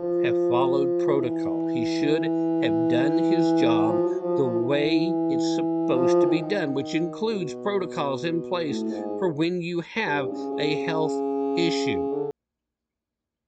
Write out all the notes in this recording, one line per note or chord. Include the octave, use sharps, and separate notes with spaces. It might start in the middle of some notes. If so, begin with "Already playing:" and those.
Already playing: F3
E3
F3
F#3
F3
F3
E3
F3
E3
D#3
B2
A2
G#2
G2
C#3
C#3
C#3
D3